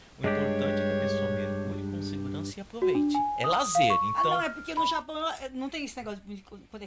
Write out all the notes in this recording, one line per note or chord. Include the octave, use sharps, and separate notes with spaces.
G2 G#3 D4 G4 C#5
F#4
D4
G#5
D#6
F5
C#6
C#6
F6
B5